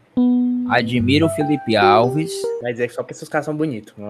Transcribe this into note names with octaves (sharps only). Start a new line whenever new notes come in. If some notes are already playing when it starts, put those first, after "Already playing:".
B3
G2
E5
G5
F#4
G4
A#4